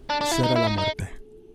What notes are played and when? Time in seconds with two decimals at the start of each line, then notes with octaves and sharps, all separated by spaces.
0.10 D4
0.21 D4
0.32 E4
0.44 D#4
0.56 E4
0.67 D#4
0.78 D#4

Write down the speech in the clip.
será la muerte.